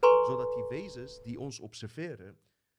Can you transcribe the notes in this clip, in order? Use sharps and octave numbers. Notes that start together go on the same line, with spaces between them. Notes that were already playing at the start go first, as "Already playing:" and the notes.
A4 B4 G#5 A#5 C6 C#6